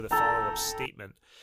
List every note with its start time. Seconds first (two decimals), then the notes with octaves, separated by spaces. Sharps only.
0.11 A4 G5 A#5